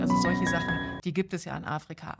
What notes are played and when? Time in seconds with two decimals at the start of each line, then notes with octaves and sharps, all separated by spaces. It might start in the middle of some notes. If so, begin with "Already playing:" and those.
Already playing: B2 F#3 C#4
0.10 B5
0.25 A#6
0.47 G#6
0.68 G#6